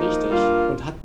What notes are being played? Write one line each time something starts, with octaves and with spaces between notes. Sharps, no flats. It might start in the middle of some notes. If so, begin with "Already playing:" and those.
Already playing: F3 A#3 D#4
G2 G3 A#3 F4